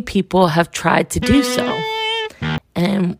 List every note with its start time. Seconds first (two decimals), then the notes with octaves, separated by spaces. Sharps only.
1.23 B3
1.70 A4
2.42 D#2